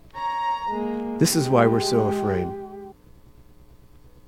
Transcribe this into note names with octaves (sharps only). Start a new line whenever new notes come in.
C#5 A#5
G#3 A#3
G#3 G4